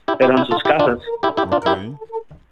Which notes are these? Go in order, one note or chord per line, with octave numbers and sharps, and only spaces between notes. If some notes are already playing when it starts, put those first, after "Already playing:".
E4 G4
E4 G4
E4 G4
F4 A4
E4 G4
D4 F4
E4 G4
E4 G4
D4 F4
E4 G4